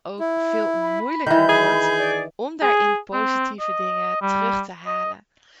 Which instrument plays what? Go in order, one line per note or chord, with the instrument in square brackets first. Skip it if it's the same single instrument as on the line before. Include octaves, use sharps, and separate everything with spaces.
[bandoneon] E4
[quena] B5
[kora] D#3 E3 [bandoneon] G6
[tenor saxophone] G#4
[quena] D5
[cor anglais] G#4
C4
D#5
G3
D#5